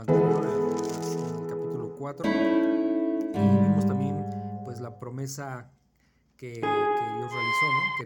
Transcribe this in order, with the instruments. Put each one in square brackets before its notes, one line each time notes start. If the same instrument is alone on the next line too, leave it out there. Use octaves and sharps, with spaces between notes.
[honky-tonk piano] E3 G#3 B3 G#4 A4 B4
[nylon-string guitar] A3 C#4 D#4 E4
G#2 G3
[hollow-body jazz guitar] G#4
[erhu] C6